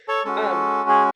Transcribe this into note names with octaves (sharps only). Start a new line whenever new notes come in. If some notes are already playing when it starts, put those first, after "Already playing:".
A4 C#5
G#3 C#4 F#4 A4
G#4